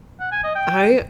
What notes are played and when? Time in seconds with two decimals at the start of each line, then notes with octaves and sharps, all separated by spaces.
0.20 F#5
0.32 G#5
0.44 D#5
0.55 G5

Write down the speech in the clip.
I